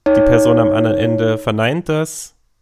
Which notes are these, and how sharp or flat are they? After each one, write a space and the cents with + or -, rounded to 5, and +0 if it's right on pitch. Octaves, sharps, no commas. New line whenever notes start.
D#4 +10 C#5 +0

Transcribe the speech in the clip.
die Person am anderen Ende verneint das.